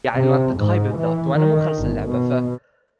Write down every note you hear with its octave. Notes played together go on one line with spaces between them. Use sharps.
C3
G#2
E3
D#3
G1
B2